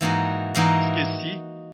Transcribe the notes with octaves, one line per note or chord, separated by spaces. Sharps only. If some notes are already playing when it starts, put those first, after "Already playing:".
G#2 E3 A#3 D#4 F#4
G#2 E3 A#3 D#4 F#4